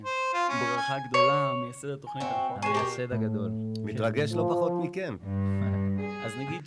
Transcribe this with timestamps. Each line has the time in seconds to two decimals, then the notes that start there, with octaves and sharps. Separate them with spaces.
0.04 C5
0.34 F4
0.49 C#4
0.77 G#5
1.14 C#5
2.07 G#5
2.20 C4 F#4 E5
2.62 G#3 G#5 C#6 C7 E7
2.74 G4 A4 A#4
3.12 A2
4.32 F3
5.22 G2
6.01 G#4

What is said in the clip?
ברכה גדולה, מייסד התוכנית, אנחנו עוד רגע- המייסד הגדול. מתרגש לא פחות מכם. אז נגיד